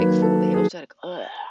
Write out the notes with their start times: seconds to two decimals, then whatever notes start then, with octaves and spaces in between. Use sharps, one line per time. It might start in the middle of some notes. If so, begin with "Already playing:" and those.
Already playing: D#3 F#3 A#3 B4
0.22 A4
0.54 G#4